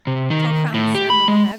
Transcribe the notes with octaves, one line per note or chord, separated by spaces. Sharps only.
C3
D#3
A2
G4
B5
G#3